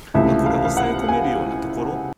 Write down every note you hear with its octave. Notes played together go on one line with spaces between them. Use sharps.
C#2 C3 E3 A3 E5
F5
F5
F#5
G#5